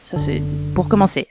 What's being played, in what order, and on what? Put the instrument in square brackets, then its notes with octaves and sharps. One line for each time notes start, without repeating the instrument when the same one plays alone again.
[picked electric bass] F#1 D3